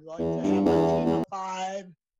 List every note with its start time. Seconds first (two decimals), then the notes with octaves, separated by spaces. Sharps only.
0.19 E2
0.43 G2
0.65 E2
1.05 E2